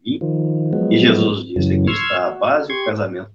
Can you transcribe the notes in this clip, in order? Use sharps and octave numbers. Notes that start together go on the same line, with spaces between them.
D#3 F3
F3 F#3 G#3 B3
F#2 C#3 E3 F#3
C6 C#6 E6 F6 G#6
F#4
G4 C6 C#6 G#6